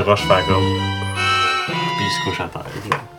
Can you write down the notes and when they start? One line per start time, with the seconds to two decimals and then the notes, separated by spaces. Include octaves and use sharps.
0.19 D2 E3 F#5 B5
0.50 G2 A#4
0.80 G5
1.16 F#4 G5 E6 G6
1.68 C#3 E3 F3 F5 B5
1.98 A#6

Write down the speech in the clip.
de roche faire comme. Puis il se couche à terre.